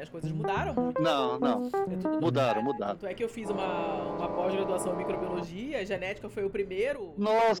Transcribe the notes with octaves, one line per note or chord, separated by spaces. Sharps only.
D#3
G4
D#2
B3
C5
A4
B3
G4
F#3
D#4
B2
G#5
D3 E3 F3 G3 G#3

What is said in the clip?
As coisas mudaram muito. Não, não. É tudo mudaram, mudaram. Tanto é que eu fiz uma, uma pós-graduação em microbiologia, genética foi o primeiro, Nossa,